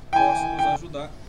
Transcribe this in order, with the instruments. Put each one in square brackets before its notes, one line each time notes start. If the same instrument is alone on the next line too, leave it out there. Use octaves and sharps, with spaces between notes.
[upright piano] G5
G#5
G5